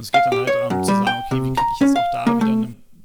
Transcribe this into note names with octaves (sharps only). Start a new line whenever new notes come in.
F5
G4
C#5
F#2
G3
G5
C3
A#5
C#4
F5
A#3
A3